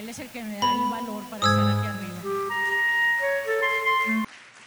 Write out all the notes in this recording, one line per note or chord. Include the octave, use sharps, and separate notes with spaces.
B3 B5
G#2 D#6 E6 G#6
G3
G4
A#5
A#5
C#5
A4
C6
C6
A3